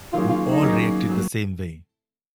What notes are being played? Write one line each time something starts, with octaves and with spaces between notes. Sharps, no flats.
D#3 F#3 A#3 C#4 F4 G#4
F4
D#4
D#3 F#3 A#3 C#4 G#4
F#3 A#3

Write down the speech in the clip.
who all reacted the same way.